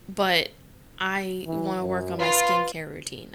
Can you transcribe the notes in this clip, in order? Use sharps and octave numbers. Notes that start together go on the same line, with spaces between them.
E3
F#2
F4 B4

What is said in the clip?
But I want to work on my skincare routine.